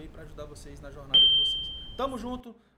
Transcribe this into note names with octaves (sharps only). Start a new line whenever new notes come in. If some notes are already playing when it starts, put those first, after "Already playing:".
G7